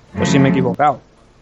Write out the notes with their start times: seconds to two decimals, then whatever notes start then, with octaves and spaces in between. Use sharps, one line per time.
0.17 F#2 C#3 F3 A3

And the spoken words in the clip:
pues sí me he equivocado.